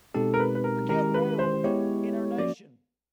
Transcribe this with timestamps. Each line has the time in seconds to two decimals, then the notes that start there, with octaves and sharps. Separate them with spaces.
0.14 B2 G#3 C4 D#4 G4 A4
0.34 A#4
0.40 B4
0.55 B4
0.64 A#4
0.89 D#3 G#3 C#4 E4 G4 A#4
1.14 B4
1.39 C5
1.64 G#3 B3 E4 G4 C#5
2.38 F3 A#3 C#4 F#4 D5